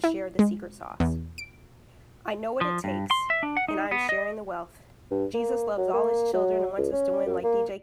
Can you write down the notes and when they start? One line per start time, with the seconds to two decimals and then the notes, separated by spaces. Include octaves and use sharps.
0.04 E4
0.39 G#3
1.00 E2
1.38 D7
2.61 F3
2.84 G2
3.11 C6
3.30 E5
3.43 D4
3.57 F#5
3.68 D#4
3.91 B3
4.09 D#5
5.11 G2
5.34 A#3
5.77 F#3
5.93 A#3
6.33 F#3
6.78 C#2
6.92 C#4
7.26 F#2
7.43 A#3